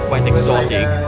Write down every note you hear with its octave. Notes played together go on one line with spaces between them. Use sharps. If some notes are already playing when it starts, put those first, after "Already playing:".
Already playing: G#3 F#4 G#4 B4 C#5
B2
G#3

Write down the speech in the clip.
quite exotic,